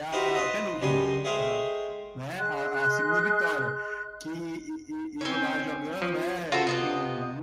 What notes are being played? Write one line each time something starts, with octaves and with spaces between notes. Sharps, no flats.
D#4 E4 F#4 G4 B4 C5
F4 B4 C5 D#5
C#2 F#2 G3 D4 G#5 C6
G#3 A3 G#4 C5 F5 G5
G#4 D#5 C6 F#6
C4 C#4
F3
F4 F#4 A4 C5
C3 B3 D#5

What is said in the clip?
a penúltima. Uhum. Né? A, a, segunda vitória. Que e, e eu lá jogando, né? E com o